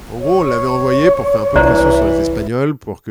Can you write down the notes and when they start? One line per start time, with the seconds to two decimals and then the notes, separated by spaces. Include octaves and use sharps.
0.19 C#5
1.56 C2 E3 C5 D5 A#5